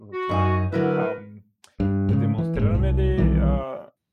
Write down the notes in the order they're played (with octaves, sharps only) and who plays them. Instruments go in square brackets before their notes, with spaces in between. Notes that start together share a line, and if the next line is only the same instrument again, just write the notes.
[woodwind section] F#4
[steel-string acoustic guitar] F#2 D#4 G#5
[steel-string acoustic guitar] D3 F#3 E4 [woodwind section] A#4 B4
[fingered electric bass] G2
G#2 C#3
E3
F#1 G#2
C2
B1 D#3 E3 G3